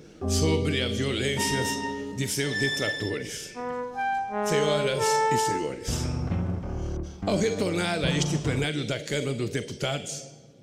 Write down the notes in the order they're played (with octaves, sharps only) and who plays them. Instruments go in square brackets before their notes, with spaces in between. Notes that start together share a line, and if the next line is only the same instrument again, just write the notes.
[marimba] F2 [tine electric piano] G#3 C4 G4
[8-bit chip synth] G3 C#4 G#4 [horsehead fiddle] A#5
[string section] A6
[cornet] B3
G5
G#3
A4
[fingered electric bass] A1 D#2 B2
F2 A2 F3 F#3
D1
G2
A1 D3 D#3 F3
G1 C2 G#2 C#3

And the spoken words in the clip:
sobre as violências de seus detratores. Senhoras e senhores, ao retornar a este plenário da Câmara dos Deputados,